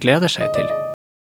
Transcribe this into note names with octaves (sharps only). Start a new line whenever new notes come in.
D#5
D5
D#5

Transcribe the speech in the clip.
gleder seg til?